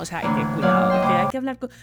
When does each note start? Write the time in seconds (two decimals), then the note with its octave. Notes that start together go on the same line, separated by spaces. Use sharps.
0.22 D2 A2 D3 E3 A#3
0.62 A#2 F#3 C#5 D5 F5 F#5
0.89 D#5 E5 G5 C6
1.02 A2 C#3 C5 D6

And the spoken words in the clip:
O sea, hay que cuidado. Es que hay que hablar con.